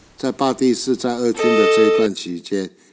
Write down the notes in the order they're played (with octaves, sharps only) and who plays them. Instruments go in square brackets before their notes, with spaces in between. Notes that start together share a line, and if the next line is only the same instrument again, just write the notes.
[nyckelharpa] A4 D#5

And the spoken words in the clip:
在巴蒂斯在二军的这一段期间，